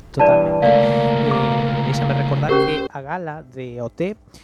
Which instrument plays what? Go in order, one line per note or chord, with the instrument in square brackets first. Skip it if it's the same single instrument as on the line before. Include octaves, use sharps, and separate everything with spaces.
[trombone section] G2 E3 [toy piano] B4 D5 A5
[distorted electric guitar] C#2 A3 [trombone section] A#3 [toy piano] D5 F5
[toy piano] D6
[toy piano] C#4 G4 A#4 [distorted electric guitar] C5